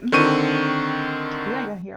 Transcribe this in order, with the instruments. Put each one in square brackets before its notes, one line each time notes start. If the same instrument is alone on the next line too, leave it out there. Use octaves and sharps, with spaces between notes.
[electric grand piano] D3 D#3 C4 C#6 D#7